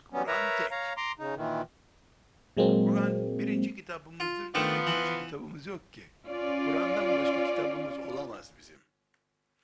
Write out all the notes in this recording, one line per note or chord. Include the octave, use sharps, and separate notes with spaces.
F#3 G3 B3 C#4
A#4 B4 C#5 E5 A#5
C#5 F5 A#5
A#5 C6 D6
C#3 D#4
A#2 D#3 E3
A#2 F#3 G#3 A#3 C4
F4
D#3 F3 A3 B3 D4
E3
C#4 F4 D5